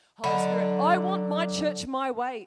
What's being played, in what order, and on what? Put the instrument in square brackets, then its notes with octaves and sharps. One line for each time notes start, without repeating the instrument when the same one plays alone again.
[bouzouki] D3 [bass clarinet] F#3 [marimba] D#5 F#5 B5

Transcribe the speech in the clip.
Holy Spirit, I want my church my way.